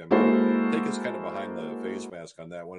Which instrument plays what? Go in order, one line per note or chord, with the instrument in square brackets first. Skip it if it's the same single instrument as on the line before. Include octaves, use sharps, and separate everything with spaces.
[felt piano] G#3 A#3 E4 F#4 A4 C5